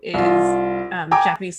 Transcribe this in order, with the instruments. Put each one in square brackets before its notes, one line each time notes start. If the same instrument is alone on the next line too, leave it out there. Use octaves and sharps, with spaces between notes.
[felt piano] C2 F4
G5 G#5 A#5 D6